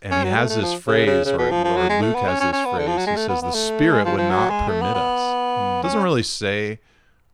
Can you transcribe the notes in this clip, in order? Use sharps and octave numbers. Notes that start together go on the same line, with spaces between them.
C#4
F#3
A3
A3
F3
C#3
C#3
C#3
B2
F3
F3
F#3
G#3
A3
B3
C#4
C#4
C#4
B3
D3
F3
F#3
G#3
A3
B3
B3
A3
G#3
F3
F3
F#3
G#3
A3
B3
B3
C#4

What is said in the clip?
And he has this phrase or or luke has this phrase. He says the spirit would not permit us. Hmm. doesn't really say